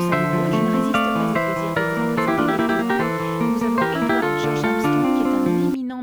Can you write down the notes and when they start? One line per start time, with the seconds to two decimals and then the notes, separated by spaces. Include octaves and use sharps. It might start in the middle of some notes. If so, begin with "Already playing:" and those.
Already playing: F3
0.12 D3 C5 E5
0.33 F3
0.53 A3
0.74 C4
0.94 A3 D5 F5
1.15 E3
1.35 E3 C5 E5
1.56 E3
1.76 E3 A#4 D5
1.97 A#3
2.17 E3 A4 C5
2.28 E4 G4
2.38 A#3 D4 F4
2.48 E4 G4
2.59 A#3 E4 G4
2.69 E4 G4
2.79 A#3
2.90 G4 A#4
2.99 E3 A4 C5
3.20 E3
3.41 A#3
3.61 A#3
3.78 C5
3.81 E3 G4 A#4
3.95 E4
4.02 A#3
4.09 E4 G4
4.22 D3 F4 A4
4.44 D3
4.64 A3 F4 A4
4.84 D3 D4 F4
5.04 C4
5.25 C4
5.46 F3